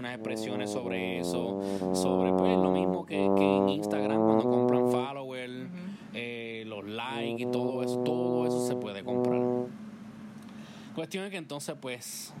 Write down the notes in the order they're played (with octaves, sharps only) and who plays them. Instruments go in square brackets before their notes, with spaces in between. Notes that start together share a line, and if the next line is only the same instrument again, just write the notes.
[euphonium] A2
G#2
F#2
F2
G2
F#2
G2
G#2
A2
B2
A#2
B2
B2
B2